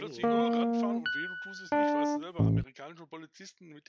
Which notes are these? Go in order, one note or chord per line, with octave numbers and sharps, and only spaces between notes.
A#3
F#6
D4
A1